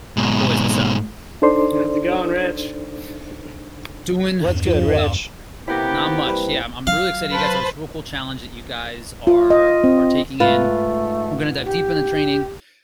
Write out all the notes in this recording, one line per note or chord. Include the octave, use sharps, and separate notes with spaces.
G#2 B2
D4 D#4 A4 C5 D5 C6
E2 G2
C3 A#3 B3 E4 G4 B5 A#6
G3 B4
F#3 F5
B4 C5 A5
F4
D#5
C4
G#2 A3 F4 B4
G4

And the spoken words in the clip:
Boys, what's up? How's it going, Rich? Doing What's good, well. Rich? Not much. Yeah, I'm, I'm really excited. You guys have this real cool challenge that you guys are partaking in. We're going to dive deep in the training